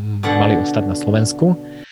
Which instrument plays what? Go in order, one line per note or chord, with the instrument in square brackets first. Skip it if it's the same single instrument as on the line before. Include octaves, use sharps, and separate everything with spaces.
[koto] B2 D3 F#5